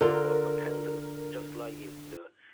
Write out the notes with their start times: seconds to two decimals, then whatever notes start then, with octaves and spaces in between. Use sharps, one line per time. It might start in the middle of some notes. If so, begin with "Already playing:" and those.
0.01 D3 F4 A#4